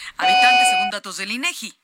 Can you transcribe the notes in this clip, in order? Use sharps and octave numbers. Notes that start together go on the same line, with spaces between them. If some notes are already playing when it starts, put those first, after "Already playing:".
F#5 D#7